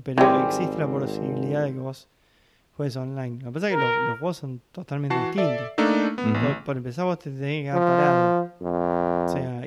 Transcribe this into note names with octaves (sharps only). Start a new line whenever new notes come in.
G#1 E3 G3 G#3 C4 G4 G5 G#5
A#4
E3 F#4 A5 C7
A4 D5 E5
A3 A#3 D4 D#4 A4
B3
A1
F3
F2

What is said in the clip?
pero existe la posibilidad de que vos juegues online. Lo que pasa es que los, juegos son totalmente distintos. por, empezar, vos te tenés que quedar parado. O sea,